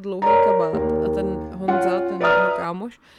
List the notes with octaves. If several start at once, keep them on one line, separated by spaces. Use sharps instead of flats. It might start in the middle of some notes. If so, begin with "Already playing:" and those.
A#4 C#5 D5 A#5
D#2 A#4
C#4 F4 F#5
B4 D5 E5 A#5 D#6 F6